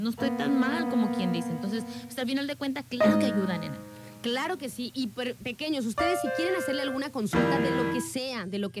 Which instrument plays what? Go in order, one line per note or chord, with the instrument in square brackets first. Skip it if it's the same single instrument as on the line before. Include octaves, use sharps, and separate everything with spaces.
[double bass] A#3 B3
[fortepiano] G#2 D#5
[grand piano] D5 F5
[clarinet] C5
[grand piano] F2 D#3 G3 [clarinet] E4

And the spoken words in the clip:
no estoy tan mal como quien dice. Entonces, pues, al final de cuentas, claro que ayuda, nena. Claro que sí. Y pequeños, ustedes si quieren hacerle alguna consulta de lo que sea, de lo que